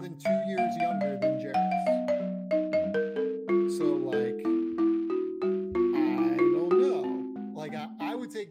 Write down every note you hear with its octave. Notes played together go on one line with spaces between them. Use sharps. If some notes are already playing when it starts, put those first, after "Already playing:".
Already playing: D3 C#4
G3 E5
A#3 F5
F5
G3
D5
D#4 D#5
F#3 F#5
F5
B3 D#5
D5
F#3
D#4 D#5
D#5
G3
A#4
C4 A4
G3 F4
D#4 F4
G#3 A4
B3 E4
G#3 E4
D4 F#4
G3 F#4
B3 F4
D#4
G3
E4
D#4 F4
G#3 F#4
C4
G#3
A3
D4